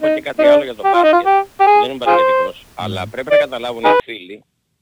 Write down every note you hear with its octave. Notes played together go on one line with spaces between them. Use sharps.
D#4
D#4
D4
G4
F4
D#4
F4
G4
G4
G#4
F4 G#4 C5
D5
D#4 G#4 B4